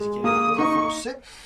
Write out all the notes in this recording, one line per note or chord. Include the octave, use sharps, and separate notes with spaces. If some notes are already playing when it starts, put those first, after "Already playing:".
Already playing: G#3
A#3 D#6
D#4 C#6